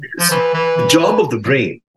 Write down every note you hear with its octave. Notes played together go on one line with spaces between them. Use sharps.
F3
E3
E3
E3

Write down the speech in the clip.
Because the job of the brain,